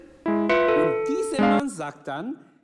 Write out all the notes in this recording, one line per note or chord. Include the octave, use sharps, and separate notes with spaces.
G#3 E4
F4 B4 E5 C#7
A4
G#3 D4 F5